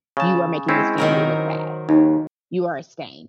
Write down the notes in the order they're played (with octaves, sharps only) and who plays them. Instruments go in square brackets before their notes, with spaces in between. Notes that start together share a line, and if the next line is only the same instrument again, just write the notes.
[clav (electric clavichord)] C#3 A5
[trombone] G#3 [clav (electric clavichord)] C4 C#4 E4
[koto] D#3 F#3 A#4
[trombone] C5
[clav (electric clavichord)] D#2 [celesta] D#4